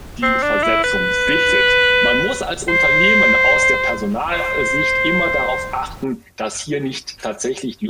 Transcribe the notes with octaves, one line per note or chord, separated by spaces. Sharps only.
C4
D4
E4
B4
C5
C5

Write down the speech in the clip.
die Versetzung bittet. Man muss als Unternehmen aus der Personalsicht immer darauf achten, dass hier nicht tatsächlich die